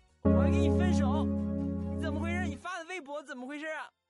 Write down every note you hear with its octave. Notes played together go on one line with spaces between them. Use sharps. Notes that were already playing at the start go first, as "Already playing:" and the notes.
F2 G#3 C#4